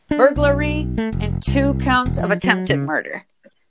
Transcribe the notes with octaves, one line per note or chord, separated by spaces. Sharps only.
D4
B1
A3
F1
C2
E1
F3
F#3
C#3